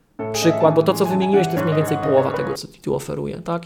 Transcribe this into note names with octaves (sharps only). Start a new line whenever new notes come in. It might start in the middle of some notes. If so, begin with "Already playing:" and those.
A2 A4
G#4
A2 D#5
E5
A5
E3 G#5
G#3
G#5
F#2 A5
G#5
E3 F#5
G#2 C#5
D#5
G#2
F#5
C#3 D#5
C#5
C#4
B4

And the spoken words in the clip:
przykład, bo to, co wymieniłeś, to jest mniej więcej połowa tego, co Titu oferuje, tak?